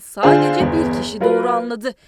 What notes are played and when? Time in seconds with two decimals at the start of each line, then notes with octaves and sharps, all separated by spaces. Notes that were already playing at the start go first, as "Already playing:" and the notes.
0.23 D3 D4 F4 G#4 C5
0.60 G1 E2
1.20 F#3 F4 A#4 B4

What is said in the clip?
sadece bir kişi doğru anladı.